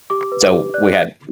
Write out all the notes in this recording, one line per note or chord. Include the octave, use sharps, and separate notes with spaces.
G4 D6
B4
G4
D5 F#6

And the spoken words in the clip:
So we had